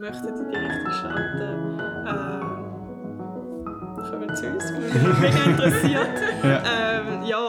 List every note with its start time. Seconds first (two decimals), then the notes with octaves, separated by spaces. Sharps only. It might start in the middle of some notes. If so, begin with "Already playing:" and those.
Already playing: F#6
0.08 B2
0.24 A3
0.40 C#4
0.55 E2 A6
0.65 A6
0.70 D#3 G#6
0.85 F#3 E6
1.02 E2
1.10 F#6
1.17 C#2 G#6
1.33 C#3
1.48 E3
1.64 G#3
1.79 F#1 F#6
1.95 E2
2.10 C#3 D#6
2.26 F#3
2.42 G#1 C#6
2.57 G#2
2.73 F#3
2.88 B3
3.04 G#2
3.19 F#3
3.35 B3
3.51 E4
3.66 G#2 D#6
3.82 F#3
3.97 A3 E6
4.13 D#4
4.29 F#1 F#6
4.45 F#2
4.60 E3 G#6
4.75 B3
4.91 A2 F#6
5.05 F#3 E6
5.18 A3 D#6
5.33 A2 E6
5.53 E2 F#6
5.68 D#3
5.74 A6
5.85 F#3
5.95 B3 A6
6.09 A6
6.16 B1 G#6
6.32 A2
6.41 E6
6.47 F#3 F#6
6.62 B1
6.78 E2
6.93 C#3
7.09 F#3